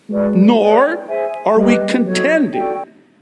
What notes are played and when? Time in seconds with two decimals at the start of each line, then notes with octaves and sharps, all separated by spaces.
0.09 G#3 F#4 B4 D5
0.58 G#4 B4 D5 G5
1.08 G#4 C5 E5 G#5
1.57 G3 G4 B4 D#5
2.05 F#3 D#4 F#4 A4 C#5
2.55 F#4 A4 D5 G5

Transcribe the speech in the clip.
nor are we contending